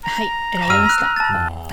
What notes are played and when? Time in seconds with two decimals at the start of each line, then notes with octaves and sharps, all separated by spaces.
0.03 A#5
0.70 E6 F6 D#7
0.89 F#6
1.16 A5 A6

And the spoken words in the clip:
はい、選びました。はい。